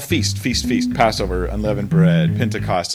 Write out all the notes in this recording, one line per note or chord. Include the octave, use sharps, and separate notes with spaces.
G2
C#2
B3
F#1
A#1
C2
E3
G#2
G#1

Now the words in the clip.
feast, feast, feast, Passover, unleavened bread, Pentecost.